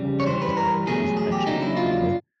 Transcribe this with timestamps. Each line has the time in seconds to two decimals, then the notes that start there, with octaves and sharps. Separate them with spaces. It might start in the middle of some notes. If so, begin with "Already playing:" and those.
Already playing: F2 C#3 G3
0.20 C#5
0.26 G2 E3 G3 C5
0.42 B4
0.57 A#4
0.87 E2 B2 F#3 A3 G#4
1.17 G#4
1.32 G4
1.47 F2 C#3 F#3 A#3 D4 D#4
1.62 E4
1.77 F4